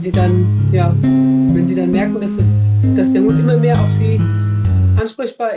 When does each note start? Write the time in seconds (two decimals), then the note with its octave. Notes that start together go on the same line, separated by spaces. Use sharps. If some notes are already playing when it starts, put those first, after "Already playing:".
Already playing: E3
0.13 G#2
0.59 C#3
1.03 C4
1.48 E3
1.93 G#3
2.39 G#2
2.83 C4
3.29 D#3
3.74 G#2
4.19 E3
4.64 F#2